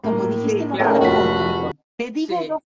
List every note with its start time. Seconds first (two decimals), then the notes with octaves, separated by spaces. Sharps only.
0.04 A2 A#3
0.80 A2 D#3 A#3 C#4 G#4
1.01 F1 F4 F#4 B6